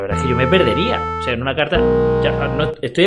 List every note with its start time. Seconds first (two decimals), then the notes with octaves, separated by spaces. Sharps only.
0.11 E2 A4
1.75 B1 B2 D#3 G#3 A#4